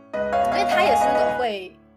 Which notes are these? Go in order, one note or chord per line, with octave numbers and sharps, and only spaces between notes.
C#2 B4 D#5
C#5 F5
B2
C#5 F5
C#2 D#5 F#5
F5 G#5
B2 B4 D#5
B4 D#5
B4